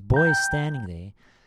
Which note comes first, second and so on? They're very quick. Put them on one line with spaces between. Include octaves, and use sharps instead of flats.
A#5 G6 G5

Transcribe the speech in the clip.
boy is standing there